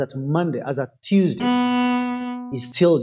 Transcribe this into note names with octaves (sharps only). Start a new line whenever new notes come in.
B3